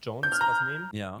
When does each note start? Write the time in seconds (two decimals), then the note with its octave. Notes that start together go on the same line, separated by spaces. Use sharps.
0.23 G6
0.32 F6
0.41 A#5